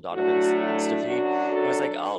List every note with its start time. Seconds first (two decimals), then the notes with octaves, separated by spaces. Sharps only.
0.12 A2 F#3 A3 D4 F#4
0.58 E4
1.04 F#2 F#3 D4 F#4
1.50 A4